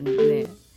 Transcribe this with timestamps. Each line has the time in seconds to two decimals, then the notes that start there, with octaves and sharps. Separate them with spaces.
0.06 G4
0.18 A3 A4